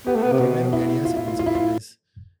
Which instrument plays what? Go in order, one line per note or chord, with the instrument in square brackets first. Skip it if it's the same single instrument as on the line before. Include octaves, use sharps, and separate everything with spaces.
[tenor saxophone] B3 [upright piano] G4
[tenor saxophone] A3
B3
C3
B2
[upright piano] E4
F4
E4
F4
F4
E4
F4